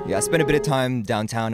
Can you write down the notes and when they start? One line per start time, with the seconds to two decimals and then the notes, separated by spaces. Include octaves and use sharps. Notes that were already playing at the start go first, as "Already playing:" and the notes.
Already playing: F#3 G4 G#4
0.16 G#4
0.40 A3 G#4